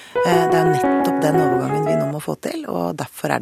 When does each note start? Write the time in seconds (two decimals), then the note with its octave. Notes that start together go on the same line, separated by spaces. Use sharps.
0.15 B4
0.32 F#4
0.50 F#4
0.66 F#4
0.84 C#4
1.00 C#4
1.34 F#4
1.52 F#4
1.69 G#4
1.86 E5